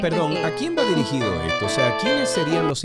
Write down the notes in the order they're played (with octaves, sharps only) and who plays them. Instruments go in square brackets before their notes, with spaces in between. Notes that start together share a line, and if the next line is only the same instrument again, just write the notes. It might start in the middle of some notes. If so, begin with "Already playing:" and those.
Already playing: [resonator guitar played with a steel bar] G#3 C4
[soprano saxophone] A4
[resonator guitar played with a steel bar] B2 [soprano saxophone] G#4
[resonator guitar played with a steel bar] A3 E4 [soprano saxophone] B4
[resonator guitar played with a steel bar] B2 [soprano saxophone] D5
[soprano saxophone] D5
[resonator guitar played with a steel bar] A3 E4
[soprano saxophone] D5
[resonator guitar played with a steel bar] B2 [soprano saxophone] C5
[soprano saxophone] B4
[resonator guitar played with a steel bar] B3 E4 G#4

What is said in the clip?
perdón, ¿a quién va dirigido esto? O sea, ¿quiénes serían los